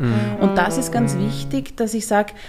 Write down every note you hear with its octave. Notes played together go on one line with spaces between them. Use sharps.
G#3
G3
E3
C#3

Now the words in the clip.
Mhm. Und das ist ganz wichtig, dass ich sage,